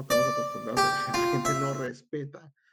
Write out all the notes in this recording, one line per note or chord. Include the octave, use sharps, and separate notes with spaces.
D5
G4
F4
E5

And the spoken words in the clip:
Estamos acostumbrados a que la gente no respeta.